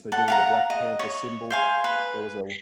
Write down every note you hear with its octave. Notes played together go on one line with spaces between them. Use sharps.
A4 F#5
F5 F#5 A#5
D#5
C#5
C5 F5 G#5
B4